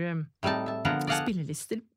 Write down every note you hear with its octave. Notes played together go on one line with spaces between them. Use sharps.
A2 G3 C4 D#4 A5
E5 A5
D3 F3 B3 A#4 F#5
D5 D#5 F5 F#5 G#5 A5